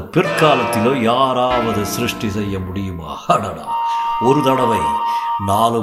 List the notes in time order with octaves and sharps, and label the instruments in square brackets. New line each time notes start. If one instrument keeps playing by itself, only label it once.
[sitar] A#2 E3 D5
[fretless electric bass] B1 [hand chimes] D4 E6 [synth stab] E4 F4
[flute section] A#5 C6 D6 D#6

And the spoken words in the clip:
பிற்காலத்திலோ யாராவது சிருஷ்டி செய்ய முடியுமா? அடடா! ஒரு தடவை நாலு